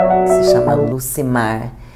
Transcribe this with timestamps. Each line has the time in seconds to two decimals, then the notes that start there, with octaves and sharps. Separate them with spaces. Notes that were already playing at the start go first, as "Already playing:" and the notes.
Already playing: F#3 D5 E5
0.10 F#5
0.30 E5
0.47 D5
0.67 D3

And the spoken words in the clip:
que se chama Lucimar